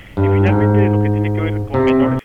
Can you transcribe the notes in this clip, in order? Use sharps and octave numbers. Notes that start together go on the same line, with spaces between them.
G2
G#2
C3